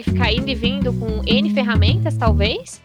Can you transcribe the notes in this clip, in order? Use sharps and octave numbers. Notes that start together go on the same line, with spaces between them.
F#2
C2
C#2
G3
B1
C2
G#3
F2
A2
D#2
E3